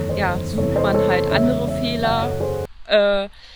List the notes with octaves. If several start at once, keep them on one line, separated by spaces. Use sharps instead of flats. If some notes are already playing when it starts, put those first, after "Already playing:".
Already playing: F#1 E2 D#3 A3 A4 C#5
C5 D#5
E2 C3 E3 A3 A4 C#5
C5 D#5
A4 C#5
E2 C#3 G#3 C#5 E5
C#5 E5
F#2 C#3 F#3 D#5 F#5
A4 C#5
G#4 C5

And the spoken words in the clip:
ja, sucht man halt andere Fehler, äh,